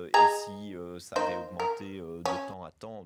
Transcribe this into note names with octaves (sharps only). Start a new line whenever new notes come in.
G#4 D#5 A#5
A#3 D#4 C5
A#4
C#4